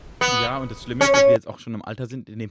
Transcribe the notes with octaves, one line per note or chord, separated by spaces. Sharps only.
B3
C#4
C#4